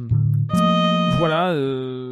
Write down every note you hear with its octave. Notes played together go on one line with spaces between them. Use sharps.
A2 D3
F3 A3 A#3 D#5